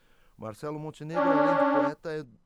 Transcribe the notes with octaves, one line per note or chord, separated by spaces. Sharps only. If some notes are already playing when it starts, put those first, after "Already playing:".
C#4 D4